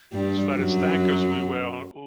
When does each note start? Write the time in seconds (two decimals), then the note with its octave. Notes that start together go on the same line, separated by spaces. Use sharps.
0.13 G2 G3
0.55 F#2 F#3